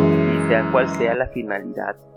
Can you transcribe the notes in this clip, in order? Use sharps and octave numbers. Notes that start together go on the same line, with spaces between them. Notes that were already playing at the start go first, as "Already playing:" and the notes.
Already playing: F#2 E3 G#3